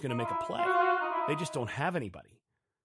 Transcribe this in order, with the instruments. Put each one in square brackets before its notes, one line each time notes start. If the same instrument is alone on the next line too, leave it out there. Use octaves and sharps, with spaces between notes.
[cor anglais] D#4
F4
E4
F4
F#4
F4
F#4
F4
D#4
E4
D#4